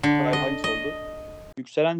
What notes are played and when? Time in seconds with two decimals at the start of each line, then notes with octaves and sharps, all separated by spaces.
0.03 D3
0.33 D#5
0.64 D#5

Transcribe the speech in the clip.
Kyle Hines oldu. Yükselen